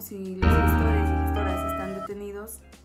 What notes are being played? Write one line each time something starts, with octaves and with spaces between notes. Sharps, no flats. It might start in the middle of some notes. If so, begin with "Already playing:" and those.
D#2 G#3 A#3 A#4
C#4 G4
D#5 E5